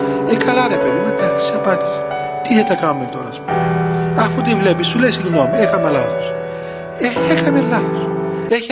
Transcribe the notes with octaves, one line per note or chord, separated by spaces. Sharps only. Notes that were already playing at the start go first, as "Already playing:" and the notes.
Already playing: D2 C#3 G3 B4
B4
A4
B4
C#5
B4
C#5
D5
D5
F#5
G5
E2 B2 G3 G5
G5
E5
C#5
D5
B4
C#5
F#1 F#2 E3 B4
A4
G4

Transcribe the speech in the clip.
Ε, καλά ρε παιδί, μετά σε απάντησε. Τι θα τα κάνουμε τώρα, πούμε. Αφού τη βλέπεις, σου λέει συγγνώμη, έκαμε λάθος. Ε, έκαμε λάθος. Έχει